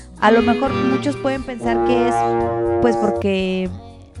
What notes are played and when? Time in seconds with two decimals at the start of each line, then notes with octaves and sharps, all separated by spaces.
0.22 B3 G#4
0.66 A#2 G3 G4
1.62 A#2
2.49 A#2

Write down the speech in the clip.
a lo mejor muchos pueden pensar que es pues porque